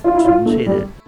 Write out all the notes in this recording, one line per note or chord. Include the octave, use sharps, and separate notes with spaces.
F4
E4
F4
A3
G3